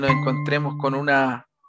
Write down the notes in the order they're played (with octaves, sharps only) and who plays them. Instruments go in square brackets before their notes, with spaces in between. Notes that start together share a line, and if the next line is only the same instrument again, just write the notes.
[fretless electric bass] D3 [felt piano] C6 B6 C7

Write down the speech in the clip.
nos encontremos con una